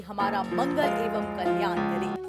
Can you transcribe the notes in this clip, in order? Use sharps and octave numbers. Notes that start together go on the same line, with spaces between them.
F#1
F3
G#3 F4
G#3
F3 F4
C#2